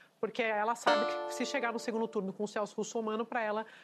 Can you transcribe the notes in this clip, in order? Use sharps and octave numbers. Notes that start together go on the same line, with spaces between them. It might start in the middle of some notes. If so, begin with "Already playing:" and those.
D4 F4 A4 F#5